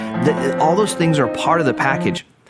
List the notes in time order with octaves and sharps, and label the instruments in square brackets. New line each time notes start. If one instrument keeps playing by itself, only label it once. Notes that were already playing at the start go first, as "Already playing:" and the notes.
Already playing: [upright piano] A2
F3
C4
F3
C4
C4
D#4
D#4
D#4
F3